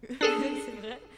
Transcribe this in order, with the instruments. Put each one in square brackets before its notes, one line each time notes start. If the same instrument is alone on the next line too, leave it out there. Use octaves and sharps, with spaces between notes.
[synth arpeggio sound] D4 G#4 A4